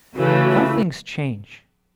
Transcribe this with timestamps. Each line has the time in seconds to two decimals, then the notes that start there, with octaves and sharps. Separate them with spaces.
0.16 C#3 E3 A3 F#4
0.50 F4
0.55 E4